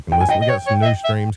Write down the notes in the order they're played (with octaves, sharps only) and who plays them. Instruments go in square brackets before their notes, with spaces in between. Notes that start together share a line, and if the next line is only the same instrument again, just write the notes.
[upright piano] G5
G#5
[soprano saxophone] D#5 [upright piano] G5
[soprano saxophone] D#5
C#5
C#5
E5
D#5
E5